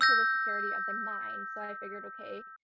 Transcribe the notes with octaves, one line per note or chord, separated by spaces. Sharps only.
E6 G6 A#6